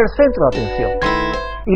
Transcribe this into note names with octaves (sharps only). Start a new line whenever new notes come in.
B4
D4 F#4
D#3 A3 E4 C6 G#6
C5